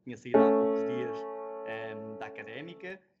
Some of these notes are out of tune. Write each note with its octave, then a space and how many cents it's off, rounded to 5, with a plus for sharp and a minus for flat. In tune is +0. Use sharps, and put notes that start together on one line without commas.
A3 +0 C#4 +0